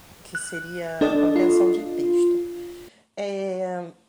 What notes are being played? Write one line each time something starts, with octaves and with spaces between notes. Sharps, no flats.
F#6
D4 A4 D5 D#5
F4